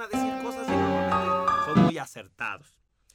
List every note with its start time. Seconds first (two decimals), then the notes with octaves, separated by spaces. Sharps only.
0.13 C4
0.68 F#2 C#4 G4
1.11 C#5 A5 D#6
1.48 D6 G#6
1.75 C#3 E3 B3